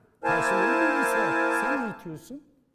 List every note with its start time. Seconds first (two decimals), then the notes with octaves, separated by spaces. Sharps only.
0.24 A#3 E4 A#4 C5 G#5 A5